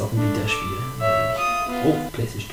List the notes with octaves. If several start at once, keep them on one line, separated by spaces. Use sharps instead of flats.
A3 D4
A4 D6
C#5 E5
F4 D#6
B3 F4